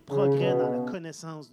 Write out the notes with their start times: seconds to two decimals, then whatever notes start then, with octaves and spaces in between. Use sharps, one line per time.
0.10 C#3
0.39 B2